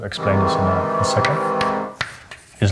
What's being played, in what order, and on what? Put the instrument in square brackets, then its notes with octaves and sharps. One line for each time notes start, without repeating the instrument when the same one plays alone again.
[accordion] G#2 C3 D#3 E3 G3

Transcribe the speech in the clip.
explain this in a, in a second is